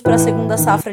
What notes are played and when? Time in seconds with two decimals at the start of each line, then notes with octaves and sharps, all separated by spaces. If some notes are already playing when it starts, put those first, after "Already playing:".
0.05 A2 E3 B4
0.58 D#3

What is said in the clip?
para a segunda safra